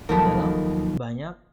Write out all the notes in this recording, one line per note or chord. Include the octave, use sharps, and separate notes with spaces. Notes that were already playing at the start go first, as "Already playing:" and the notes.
D#2 F3 F#3 B3 A4 A#4